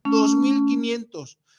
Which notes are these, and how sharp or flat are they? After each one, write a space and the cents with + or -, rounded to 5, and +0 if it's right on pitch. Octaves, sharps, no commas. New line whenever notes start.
A3 +0 C#4 +25